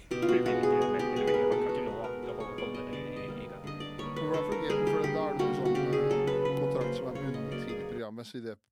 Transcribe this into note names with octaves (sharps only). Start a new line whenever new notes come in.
B2 G4
F4
F#4
G#3 B3 F#4
G#4
B2 G#4
G4
G#3 B3 G#4
B4
A#4
B2 A4
F#4
G#3 B3
A#4
B2
C#5
G#3 B3 D5
D#5
D3 D5
D#5
G3 A#3
D3 D#5
D5
G3 A#3 C#5
B4
D3 A4
A#4
G3 A#3 G#4
G4
D3 G4
G3 A#3 F#4
F#4
C#3 G4
G#4
F#3 A#3 A4
B4
C#3 B4
F#3 A#3 C5
C#3 C#5
D#5
F#3 A#3 D5
G#4